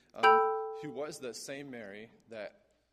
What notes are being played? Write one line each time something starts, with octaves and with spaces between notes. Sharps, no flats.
A4 G5 B5 E6 G6 F7